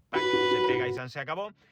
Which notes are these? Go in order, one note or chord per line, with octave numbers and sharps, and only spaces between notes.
F#4 B4
F#4
F#4
F#4